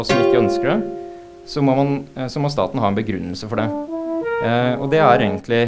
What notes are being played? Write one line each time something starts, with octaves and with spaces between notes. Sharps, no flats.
F4 G4 C#5
D4
E4
A#4
C#3
G#3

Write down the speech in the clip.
oss som ikke ønsker det, så må, man, eh, så må staten ha en begrunnelse for det. Eh, og det er egentlig